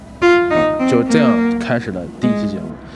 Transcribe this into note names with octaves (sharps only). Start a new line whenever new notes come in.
F4
D#4
C4
A#3
G#3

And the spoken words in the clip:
候，啊，就这样开始了第一期节目。